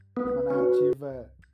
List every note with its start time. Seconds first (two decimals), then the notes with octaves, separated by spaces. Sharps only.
0.16 B3 B4
0.50 C#4 F#4